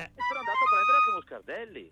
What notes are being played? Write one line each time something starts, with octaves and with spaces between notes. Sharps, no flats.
B5
D6
A#5
C6
D#6